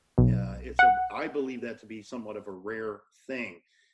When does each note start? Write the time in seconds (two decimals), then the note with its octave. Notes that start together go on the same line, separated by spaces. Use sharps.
0.18 B1
0.79 F#5